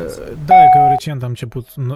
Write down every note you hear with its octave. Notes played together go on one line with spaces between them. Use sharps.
F#5